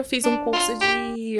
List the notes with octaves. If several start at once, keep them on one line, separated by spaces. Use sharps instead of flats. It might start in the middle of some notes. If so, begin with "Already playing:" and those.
D4
F4
G4